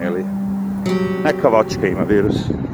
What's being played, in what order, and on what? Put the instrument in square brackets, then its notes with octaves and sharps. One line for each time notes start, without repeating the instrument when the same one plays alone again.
[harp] G3
[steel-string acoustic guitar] F#3 G4